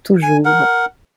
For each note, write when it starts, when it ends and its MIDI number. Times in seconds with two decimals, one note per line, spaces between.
0.23 0.37 80
0.45 0.86 70
0.45 0.86 78